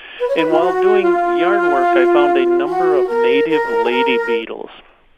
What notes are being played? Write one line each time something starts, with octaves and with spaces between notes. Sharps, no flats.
B4
C#5
B4
F4
F#4
F4
F#4
A#4
A#4
G#4
A#4